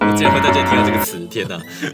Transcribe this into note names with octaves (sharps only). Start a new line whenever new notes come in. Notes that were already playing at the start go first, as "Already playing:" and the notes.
G#2
F#2
F#2
G#2